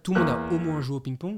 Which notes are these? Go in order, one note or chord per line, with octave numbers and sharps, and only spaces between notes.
E2 A#3 F#6